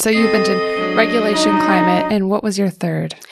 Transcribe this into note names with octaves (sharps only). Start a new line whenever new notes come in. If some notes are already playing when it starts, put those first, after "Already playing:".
C4 A4 D#5 C7
F#3 G#3 D4
D#4